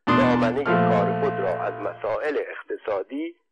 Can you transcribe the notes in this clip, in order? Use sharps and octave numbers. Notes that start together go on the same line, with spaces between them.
E2 B2 D4 C6 D#6
A#1 F3 A3 F6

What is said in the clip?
دامنه کار خود را از مسائل اقتصادی